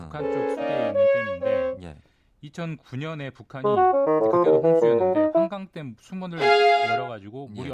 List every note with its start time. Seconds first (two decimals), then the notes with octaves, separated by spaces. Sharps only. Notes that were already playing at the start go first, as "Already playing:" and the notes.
0.19 C#4 G#4 A4 B4 C5
0.56 A#3 C#4 D#4 D5 D#5
0.95 C#5
1.40 C4 C5 C#5
3.64 G#3
3.76 F#4
3.93 C#4
4.06 D#3
4.20 A2
4.33 F3
4.45 D#2
4.64 E3
4.81 A#2
5.00 F#3
5.15 D#4
5.34 E4
6.40 G#4 F5